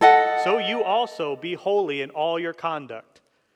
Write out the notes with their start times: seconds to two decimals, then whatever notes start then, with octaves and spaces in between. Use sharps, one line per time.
0.01 A4 D#5 F#5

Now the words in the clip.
so you also be holy in all your conduct.